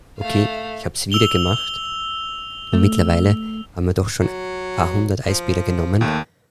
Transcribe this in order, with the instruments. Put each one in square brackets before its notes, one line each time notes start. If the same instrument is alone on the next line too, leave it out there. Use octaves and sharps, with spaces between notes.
[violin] A3 F5
[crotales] E6 F7 G7
[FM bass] A3
[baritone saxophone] F#3
F3
[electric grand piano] D#2 [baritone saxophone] A3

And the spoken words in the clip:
okay, ich habe es wieder gemacht und mittlerweile haben wir doch schon ein paar hundert Eisbäder genommen